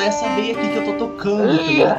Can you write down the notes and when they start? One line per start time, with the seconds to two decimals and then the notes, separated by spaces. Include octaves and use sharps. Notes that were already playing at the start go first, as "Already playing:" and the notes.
Already playing: D4
0.24 C4
0.54 D4 G4
0.70 G4